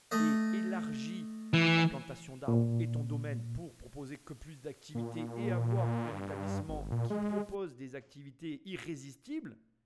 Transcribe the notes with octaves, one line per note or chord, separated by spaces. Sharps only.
A3 D#5
E3
A#2
A#2
G2
G#1
A#2
G#3